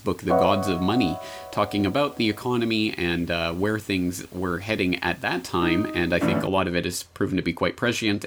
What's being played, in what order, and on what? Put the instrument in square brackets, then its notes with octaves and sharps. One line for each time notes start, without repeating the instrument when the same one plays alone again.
[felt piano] B4 C#5 D#5 E5 F#5 C#6
[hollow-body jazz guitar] D#4
E3 A3 B3 C#4 D4 E4